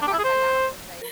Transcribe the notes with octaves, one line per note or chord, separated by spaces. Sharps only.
D4
G4
E4
G#4
C5